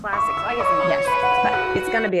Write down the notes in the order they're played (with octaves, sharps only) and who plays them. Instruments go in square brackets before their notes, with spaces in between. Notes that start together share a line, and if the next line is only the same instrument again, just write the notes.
[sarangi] E5 [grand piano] C#6
[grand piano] E6
[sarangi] C#5 [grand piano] C#6
[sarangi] B4 [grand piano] B5
[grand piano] F#5
F#5
[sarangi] F#4 [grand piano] F#6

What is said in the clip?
Classics. Well, I guess modern yes. classics, but it's going to be